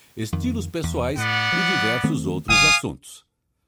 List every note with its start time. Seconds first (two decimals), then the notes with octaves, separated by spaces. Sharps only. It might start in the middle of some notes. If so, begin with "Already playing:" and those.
0.32 F2 D#3
0.83 E2
1.17 A2 B3 D5 F#5
1.52 F3
2.03 D#3 A3 C4
2.48 F#1 F#2 F5 G#5 D#6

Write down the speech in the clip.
estilos pessoais e diversos outros assuntos.